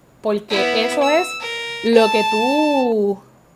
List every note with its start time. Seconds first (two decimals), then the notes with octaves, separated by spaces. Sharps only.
0.50 B3 E4
1.02 E6
1.40 A#4
1.94 A5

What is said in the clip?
porque eso es lo que tú